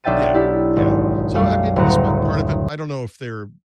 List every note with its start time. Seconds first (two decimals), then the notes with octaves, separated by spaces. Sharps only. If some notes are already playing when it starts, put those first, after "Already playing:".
0.04 B1 D4 E5 G5 A6 D#7
0.34 D4 E4 G4
0.76 G#1
1.34 F#2 G3 A3 F5
1.76 F#1 D2 A2 F#4 A#5 F#6